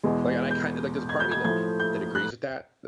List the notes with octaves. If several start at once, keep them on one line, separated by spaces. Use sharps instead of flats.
E2 B2 G#3
G6
G#6
G6
G#6
A2 F3 A3 G#6
G6
F#6